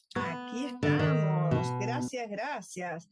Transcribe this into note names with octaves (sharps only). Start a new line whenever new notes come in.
B3
D3
D#3
B2